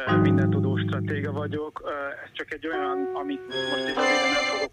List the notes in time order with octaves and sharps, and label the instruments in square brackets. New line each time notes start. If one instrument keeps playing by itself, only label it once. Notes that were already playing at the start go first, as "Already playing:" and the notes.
[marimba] G#2 D#3 F3 G3 D#4 F#4
[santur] F#4
[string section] C3 G#6
[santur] B3 C4 D4 [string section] C5 D5 C7